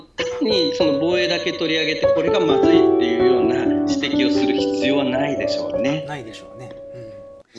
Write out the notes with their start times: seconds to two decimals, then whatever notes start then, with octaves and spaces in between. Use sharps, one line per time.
0.19 B4
0.50 B4
0.80 C#5
1.11 D5
2.03 C#5
2.27 A4
2.50 G4
2.63 E4
2.73 F#4
3.20 F#4
3.42 E4
3.65 D4
3.90 C#4
4.13 D4
4.35 G4
4.58 B4
4.82 D5
5.12 E5
5.38 C#5
5.43 D5
5.74 C#5